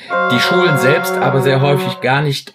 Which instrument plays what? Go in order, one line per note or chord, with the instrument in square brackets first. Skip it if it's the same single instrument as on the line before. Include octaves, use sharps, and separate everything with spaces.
[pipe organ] F#3 [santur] C5 D#5 C#6 [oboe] F5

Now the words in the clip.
die Schulen selbst aber sehr häufig gar nicht